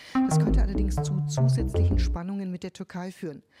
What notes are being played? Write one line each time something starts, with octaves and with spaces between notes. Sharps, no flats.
C4
D#3
G#1
B1
D3
C3
C2
F2
A#1